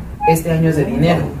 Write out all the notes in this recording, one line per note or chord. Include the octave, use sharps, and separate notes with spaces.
G#5